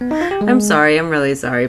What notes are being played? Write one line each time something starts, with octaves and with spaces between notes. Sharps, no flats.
B3
D#4
F4
G4
G#3